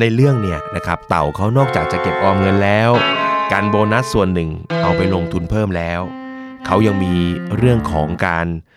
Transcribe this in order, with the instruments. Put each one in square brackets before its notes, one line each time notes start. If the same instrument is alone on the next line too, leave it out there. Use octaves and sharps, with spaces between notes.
[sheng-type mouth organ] A4 D#5
A#4 A5
C4 F#4 A4 F5 C#6
[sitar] A#2 A3 C#4
G#3 A3
E3
[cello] C4
C4
F3
D2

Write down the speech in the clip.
ในเรื่องเนี่ยนะครับเต่าเขานอกจากจะเก็บออมเงินแล้วการโบนัสส่วนหนึ่งเอาไปลงทุนเพิ่มแล้วเขายังมีเรื่องของการ